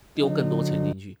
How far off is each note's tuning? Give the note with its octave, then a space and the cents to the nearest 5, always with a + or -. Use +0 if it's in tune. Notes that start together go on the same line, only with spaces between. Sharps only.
D3 -5 F#3 -35 D#4 -30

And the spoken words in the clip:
丢更多钱进去？